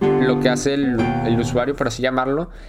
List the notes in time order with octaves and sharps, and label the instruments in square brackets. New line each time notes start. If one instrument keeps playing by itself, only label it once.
[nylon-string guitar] D3 B3 F4 G4
B3
D#2 B2 A#3 F4 G5